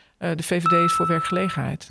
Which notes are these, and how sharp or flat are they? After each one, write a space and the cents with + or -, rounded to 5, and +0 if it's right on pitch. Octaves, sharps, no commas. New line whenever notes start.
E6 +0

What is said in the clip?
uh, de VVD is voor werkgelegenheid.